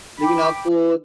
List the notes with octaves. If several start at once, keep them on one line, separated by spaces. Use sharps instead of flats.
G5 B5 D6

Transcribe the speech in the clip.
लेकिन आपको